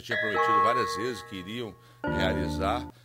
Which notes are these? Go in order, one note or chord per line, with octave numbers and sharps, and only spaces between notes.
D#5 G#6 A#6 B6
A#4 G#5 C#6
D#2 D4 F4 C5